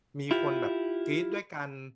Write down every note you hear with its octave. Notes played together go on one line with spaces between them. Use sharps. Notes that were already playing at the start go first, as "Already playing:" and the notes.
E4 F4 G4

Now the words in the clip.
มีคนแบบกรี๊ดด้วยกัน